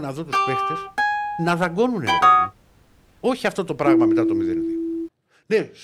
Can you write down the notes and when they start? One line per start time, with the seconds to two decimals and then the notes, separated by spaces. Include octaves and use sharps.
0.33 G4 G5 D6
0.98 G#5
2.07 E4 G5 B5
2.22 F#4 C#5 F5 D#6
3.86 E4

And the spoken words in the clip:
να δω τους παίχτες να δαγκώνουν, ρε παιδί μου. Όχι αυτό το πράγμα μετά το 0-2. Ναι,